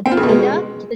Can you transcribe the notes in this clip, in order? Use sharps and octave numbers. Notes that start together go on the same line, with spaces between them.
C4
F4
C#3
B2
G#3